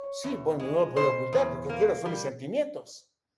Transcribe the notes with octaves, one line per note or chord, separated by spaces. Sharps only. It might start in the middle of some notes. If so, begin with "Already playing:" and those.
Already playing: C#5
E2
G#3
B2 C5
E2
A#3
G3